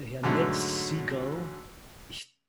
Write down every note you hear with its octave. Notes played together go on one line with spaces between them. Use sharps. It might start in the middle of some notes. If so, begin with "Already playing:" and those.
G#2 D3 F#3 A3